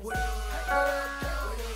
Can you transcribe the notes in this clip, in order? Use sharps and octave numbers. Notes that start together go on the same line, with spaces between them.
F#5
C#4 F#5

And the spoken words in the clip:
What up? Hey, what up, though?